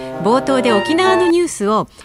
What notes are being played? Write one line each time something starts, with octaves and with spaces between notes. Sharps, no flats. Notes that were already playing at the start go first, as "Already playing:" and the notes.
Already playing: C3
D#3
C3
G3
A#2 A#5
A#2
A3 A5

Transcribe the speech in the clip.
冒頭で沖縄のニューースを